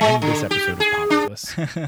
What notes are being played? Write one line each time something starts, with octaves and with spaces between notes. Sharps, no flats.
G#3
D3
G4
G#4
D4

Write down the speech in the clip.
end this episode of Potterless.